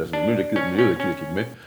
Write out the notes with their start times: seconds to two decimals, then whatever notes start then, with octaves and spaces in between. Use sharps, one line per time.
0.13 D4
0.56 C#4
0.78 C#4
1.00 C#4